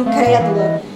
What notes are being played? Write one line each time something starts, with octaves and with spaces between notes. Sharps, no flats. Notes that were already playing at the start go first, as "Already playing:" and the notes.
A3 F5
A#2
E3
D#5